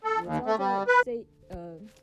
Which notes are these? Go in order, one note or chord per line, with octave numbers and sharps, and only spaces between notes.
A4
D#2
A3
G3
B4